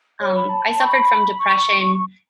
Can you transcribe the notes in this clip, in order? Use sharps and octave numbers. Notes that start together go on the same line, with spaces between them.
C#5
B5
A5
A5
C#6
B5
C#6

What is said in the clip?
Um, I suffered from depression